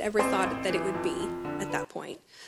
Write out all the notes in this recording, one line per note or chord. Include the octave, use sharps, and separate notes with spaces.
A1 C4 C5
A1
E3
F2
F2
D3
B4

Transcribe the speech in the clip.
ever thought that it would be at that point.